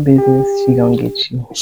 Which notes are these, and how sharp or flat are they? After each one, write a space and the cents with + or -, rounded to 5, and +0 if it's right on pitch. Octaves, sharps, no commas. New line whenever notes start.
G4 +30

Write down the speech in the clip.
business, she gonna get you.